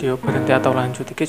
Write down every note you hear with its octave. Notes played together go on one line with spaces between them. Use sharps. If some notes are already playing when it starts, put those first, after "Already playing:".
G#2 A#3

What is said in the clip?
yo berhenti atau lanjut. Ini